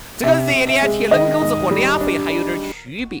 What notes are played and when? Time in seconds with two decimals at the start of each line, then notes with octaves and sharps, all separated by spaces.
0.23 C3 E5
0.53 C3
0.67 E5
0.82 G#3
1.11 D#3 D#5
1.42 G#2
1.71 G3
2.01 D4
2.30 D4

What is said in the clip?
这个热脸贴冷狗子和俩肥还有点区别。